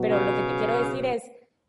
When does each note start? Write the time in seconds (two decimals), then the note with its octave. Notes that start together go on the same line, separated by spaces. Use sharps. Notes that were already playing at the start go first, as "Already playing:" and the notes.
Already playing: B2 F#3 B3 F#4
0.10 C#3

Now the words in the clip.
Pero lo que te quiero decir es,